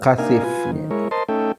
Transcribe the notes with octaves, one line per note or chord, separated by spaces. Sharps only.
A#3 D4 D#4 A#4 F5 G#5
F4 B4 G#5
D#3
G#3 E4 A#4 C#5
A#4 C5 D#5 A5 C6
A3 C#4 D#4 A4 E5 G5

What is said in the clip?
kasifnya